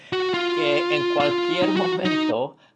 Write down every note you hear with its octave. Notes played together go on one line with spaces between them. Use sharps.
F#4
F4
F4
D#4
F#4
D#4